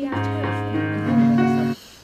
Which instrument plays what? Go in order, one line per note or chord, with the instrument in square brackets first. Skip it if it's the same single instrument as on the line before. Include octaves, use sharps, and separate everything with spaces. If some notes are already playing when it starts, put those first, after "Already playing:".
Already playing: [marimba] C#4
[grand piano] G#2
G#2
D#3
[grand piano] C#3 [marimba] A#3
[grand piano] F#4